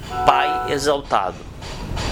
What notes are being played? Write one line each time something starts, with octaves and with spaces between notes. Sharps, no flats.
F#4 A4 B4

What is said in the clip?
pai exaltado.